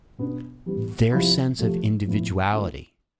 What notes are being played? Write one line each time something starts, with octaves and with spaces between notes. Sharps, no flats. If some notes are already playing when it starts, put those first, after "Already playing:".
B2 B3 D4
E3 G3 B3
C3 F3 C4 E4
C3 F3 A3
A2 F3 B3 E4
D3 A3 D4 F4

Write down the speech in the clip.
their sense of individuality